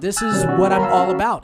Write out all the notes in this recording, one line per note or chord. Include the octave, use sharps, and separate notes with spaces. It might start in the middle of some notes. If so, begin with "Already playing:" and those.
G#5 E6 F#6 A6
B2 D#3 G3 C#4
F#4
A#4 C#5 G#5 A#5 B5
F5 A5 E6
C#4 F#4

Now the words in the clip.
This is what I'm all about.